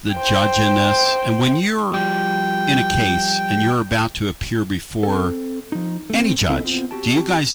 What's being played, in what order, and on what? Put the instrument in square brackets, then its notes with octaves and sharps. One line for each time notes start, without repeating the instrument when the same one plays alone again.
[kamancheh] C5 G5
[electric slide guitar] F3 G3 [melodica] G5
[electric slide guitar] C4 A4
F3 D#4
A3 C4
B3 C4 E4 A4 D#5 E5
B3 C4 F4 C5
C4 F#4 G4 G5 A5